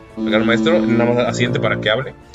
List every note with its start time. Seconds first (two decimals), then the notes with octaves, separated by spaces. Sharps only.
0.17 A2
1.23 A#1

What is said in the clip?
al gran maestro, nada más asiente para que hable,